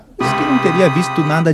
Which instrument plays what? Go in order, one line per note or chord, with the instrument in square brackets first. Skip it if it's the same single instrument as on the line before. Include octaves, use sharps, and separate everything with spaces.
[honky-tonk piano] C#2 C3 [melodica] G4 B5 D#6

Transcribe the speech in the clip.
disse que não teria visto nada